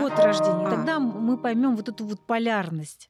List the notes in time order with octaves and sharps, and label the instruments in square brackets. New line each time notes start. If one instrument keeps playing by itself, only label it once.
[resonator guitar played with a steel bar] D#3 G3 D#4 F4 D#5 A#5